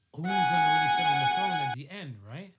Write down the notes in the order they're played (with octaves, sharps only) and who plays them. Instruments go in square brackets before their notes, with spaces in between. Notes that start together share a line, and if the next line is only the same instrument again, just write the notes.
[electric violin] F#5 G#5